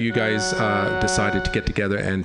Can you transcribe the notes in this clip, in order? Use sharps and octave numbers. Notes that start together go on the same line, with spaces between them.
F#3 F#5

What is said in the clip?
you guys uh, decided to get together and